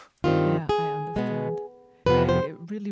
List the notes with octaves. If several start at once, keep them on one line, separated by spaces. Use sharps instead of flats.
G2 D#3 G3 C4 F4
G#4
B2 G#3 B3
F2 C3 F3 B3 B4
C5